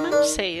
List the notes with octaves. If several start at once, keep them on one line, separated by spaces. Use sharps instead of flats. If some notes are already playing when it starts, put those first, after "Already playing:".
Already playing: D#3
D4